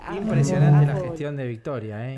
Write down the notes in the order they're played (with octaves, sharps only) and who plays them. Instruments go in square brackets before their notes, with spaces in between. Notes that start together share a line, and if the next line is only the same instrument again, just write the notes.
[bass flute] A3
C#3
F#3
D3